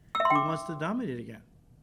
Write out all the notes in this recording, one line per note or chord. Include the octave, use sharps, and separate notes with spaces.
E6
E5
C6
G5
D6